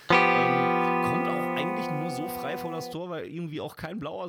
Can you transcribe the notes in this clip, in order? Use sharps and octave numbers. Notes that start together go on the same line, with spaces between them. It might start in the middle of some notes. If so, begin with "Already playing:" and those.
F3 B3 G4